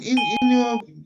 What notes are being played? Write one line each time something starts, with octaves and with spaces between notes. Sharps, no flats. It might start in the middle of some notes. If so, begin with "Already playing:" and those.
G#5 D#7 G7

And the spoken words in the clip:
این اینو